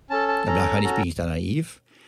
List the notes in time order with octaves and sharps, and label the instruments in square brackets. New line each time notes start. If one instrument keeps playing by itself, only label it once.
[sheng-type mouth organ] C#4 A4 A5
A5
C#4 A4 A#5
C#4 F#4 A4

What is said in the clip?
wahrscheinlich bin ich da naiv,